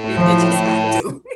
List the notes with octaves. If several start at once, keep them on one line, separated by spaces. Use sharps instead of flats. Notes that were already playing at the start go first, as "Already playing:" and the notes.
Already playing: A2
F3